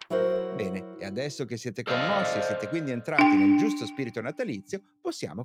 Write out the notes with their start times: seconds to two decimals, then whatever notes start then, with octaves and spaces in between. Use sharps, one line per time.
0.10 F#3 E4 F#4 A#4 C5
1.87 A4 C5 D5 D#5 F5
3.19 D4 G5